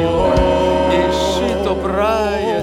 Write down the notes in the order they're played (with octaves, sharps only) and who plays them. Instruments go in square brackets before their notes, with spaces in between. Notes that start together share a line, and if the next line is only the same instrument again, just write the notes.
[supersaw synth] C4 B4 C5 [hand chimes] C#4 D#5 [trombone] D#4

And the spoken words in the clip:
Lord. Esito braya